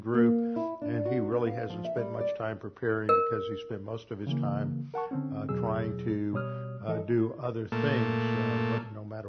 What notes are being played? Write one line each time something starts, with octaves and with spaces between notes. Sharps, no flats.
A#3
E4
D4
F#4
B3
F5
F3
E5
G3
D5
A#4
C#3 E3 A#3
A#4 F#5 A5 C#6
D3 C4 C#4
E2 B2 F#3 G#4 E6
B2 G3 C#5 D#6 F6
E3 A4 D#5
A#2 A3